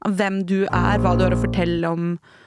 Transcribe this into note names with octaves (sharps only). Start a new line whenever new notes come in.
A#1